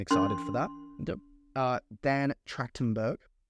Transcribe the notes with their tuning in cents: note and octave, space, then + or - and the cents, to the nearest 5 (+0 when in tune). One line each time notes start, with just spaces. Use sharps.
D4 -45 C6 +0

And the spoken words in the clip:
excited for that. Yep. Uh, Dan Trachtenberg